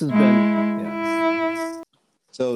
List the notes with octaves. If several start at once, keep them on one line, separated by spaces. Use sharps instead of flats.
G#3 E4
E4